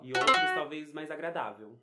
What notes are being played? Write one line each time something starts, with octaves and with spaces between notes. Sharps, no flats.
F#4
A3
C4
F#4